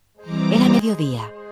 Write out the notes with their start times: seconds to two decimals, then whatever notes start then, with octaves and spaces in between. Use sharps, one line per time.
0.24 E3 G3 C4 A#5 D6